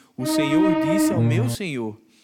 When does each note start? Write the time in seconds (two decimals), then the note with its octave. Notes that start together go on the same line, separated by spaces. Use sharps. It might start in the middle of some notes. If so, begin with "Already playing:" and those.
0.23 D#4
1.17 A#2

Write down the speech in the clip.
O Senhor disse ao meu Senhor: